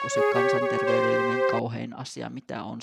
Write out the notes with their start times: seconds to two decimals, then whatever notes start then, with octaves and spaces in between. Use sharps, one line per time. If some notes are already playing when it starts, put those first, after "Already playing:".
Already playing: C#5
0.16 G#4
0.34 G4 C#5
0.61 G#4
0.66 G4
0.87 C5